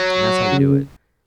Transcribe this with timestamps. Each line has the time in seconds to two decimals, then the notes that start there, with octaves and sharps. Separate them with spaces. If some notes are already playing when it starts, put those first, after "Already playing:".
Already playing: F#3
0.52 C#3